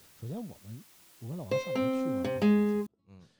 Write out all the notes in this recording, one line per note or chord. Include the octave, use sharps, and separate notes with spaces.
C5
C4
C3
G#3